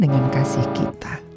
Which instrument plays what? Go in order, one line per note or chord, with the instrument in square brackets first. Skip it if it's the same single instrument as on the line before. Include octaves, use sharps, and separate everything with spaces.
[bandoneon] A2 C#3 G3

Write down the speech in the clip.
dengan kasih kita?